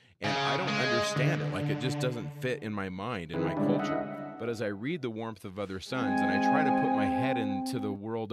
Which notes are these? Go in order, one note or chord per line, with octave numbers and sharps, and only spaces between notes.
C#3
G#3
D3
D#3 C4 E4 G#4 B4
D3 G3 G#3 C#4 D4 E4
D#5 E5 F#5
G#3 C4 G#5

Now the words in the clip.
And I don't understand it. Like it just doesn't fit in my mind, in my culture. But as I read The Warmth of Other Suns and I try to put my head into the world